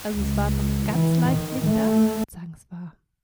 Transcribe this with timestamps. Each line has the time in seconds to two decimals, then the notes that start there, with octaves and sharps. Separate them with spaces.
0.16 C#2
0.87 E3
1.28 D#3
1.67 A3